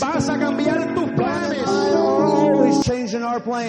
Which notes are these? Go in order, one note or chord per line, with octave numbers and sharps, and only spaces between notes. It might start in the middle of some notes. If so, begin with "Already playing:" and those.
B2 A#3 C#4
E4
B2 A#3 E4
A#2 G#3
A#2 G#3 G4
E4
D#3 G#3 D#4
C#4